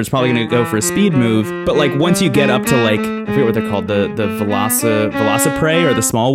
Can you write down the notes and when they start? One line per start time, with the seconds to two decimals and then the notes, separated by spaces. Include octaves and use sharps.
0.18 D#3
0.50 E3
0.80 F3
1.11 F#3
1.42 F3
1.73 F3
2.04 G3
2.34 G#3
2.65 A#3
2.96 A3
3.26 G#3
3.57 A3
3.88 G#3
4.19 A3
4.49 B3
4.80 D4
5.12 C#4
5.73 C4